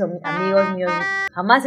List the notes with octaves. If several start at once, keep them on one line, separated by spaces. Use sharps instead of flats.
D4
D#4
D#4
D#4
G4